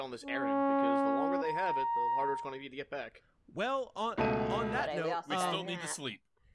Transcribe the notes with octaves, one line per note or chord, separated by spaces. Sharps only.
C#4
A#5
C#2 B2 A3 A4 E5 D#7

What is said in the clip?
on this errand, because the longer they have it, the harder it's going to be to get back. Well, on on that but I- we note, We uh, still need to sleep.